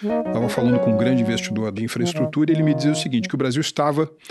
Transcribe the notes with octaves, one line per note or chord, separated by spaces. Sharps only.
G#3
A#3 D#4 D#5
F#3 D#4 D#5
G#3 C#4 C#5
A#3 B3 B4
B4
F#3 C#4 C#5
F3
D#3
D#3
F4 F5
F#3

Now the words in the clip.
estava falando com um grande investidor de infraestrutura e ele me dizia o seguinte, que o Brasil estava,